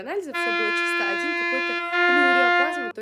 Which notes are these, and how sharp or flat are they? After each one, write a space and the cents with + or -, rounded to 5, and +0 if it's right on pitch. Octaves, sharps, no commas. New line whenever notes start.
F4 -25
F4 +10